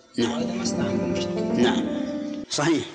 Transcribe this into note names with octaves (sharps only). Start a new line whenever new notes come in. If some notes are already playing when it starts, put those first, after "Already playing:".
A#3
G3
F3
G3
F3
G3
F3
G3
F3
G3
F3
A3
A#3
C4
D#4
D4
C4
D4